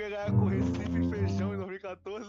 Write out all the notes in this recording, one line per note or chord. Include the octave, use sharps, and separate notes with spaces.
G2 A#2
F2
F2
G2